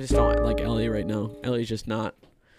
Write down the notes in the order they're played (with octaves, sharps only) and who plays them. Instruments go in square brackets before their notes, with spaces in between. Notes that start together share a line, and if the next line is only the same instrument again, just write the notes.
[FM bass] A1 [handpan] D4 G#4 D5